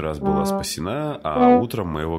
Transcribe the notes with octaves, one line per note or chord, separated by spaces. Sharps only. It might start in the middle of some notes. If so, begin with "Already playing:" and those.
G3
B3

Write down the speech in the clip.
раз была спасена, а утром моего